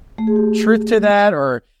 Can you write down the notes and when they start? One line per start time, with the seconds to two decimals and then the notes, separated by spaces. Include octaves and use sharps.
0.18 A3
0.27 G#4
0.36 G4